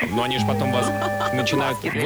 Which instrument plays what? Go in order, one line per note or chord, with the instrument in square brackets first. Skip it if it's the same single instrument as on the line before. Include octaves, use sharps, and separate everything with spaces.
[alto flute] G#5
[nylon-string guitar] G#2 [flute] G5
[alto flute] D5
[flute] B5